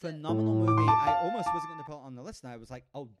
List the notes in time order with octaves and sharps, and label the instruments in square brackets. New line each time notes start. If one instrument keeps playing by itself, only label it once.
[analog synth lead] A2
[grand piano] D6
C6
A5 D6
F5 A5
A5 D6